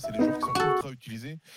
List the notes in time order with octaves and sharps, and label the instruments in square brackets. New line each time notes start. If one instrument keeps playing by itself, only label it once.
[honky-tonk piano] E5
B3 D#4
C#6
[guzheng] F#4 A4